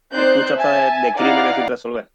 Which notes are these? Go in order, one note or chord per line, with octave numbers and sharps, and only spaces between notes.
C4 D#4 C5 D5 F#6 G6
E5 G#5 A5
D#4 E4 D5 F5 F#5 D6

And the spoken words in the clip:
Escucho hasta de, de crímenes sin resolver.